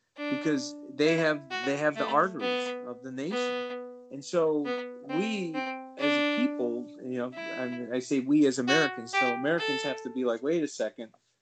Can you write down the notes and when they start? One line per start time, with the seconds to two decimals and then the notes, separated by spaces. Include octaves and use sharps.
0.17 D4
1.05 E4
1.51 F#4
1.96 A3
2.40 B3
3.30 B3
4.65 B3
5.09 C4
5.54 C4
5.99 D4
7.33 E4
8.68 F#4
9.13 G4
9.58 A4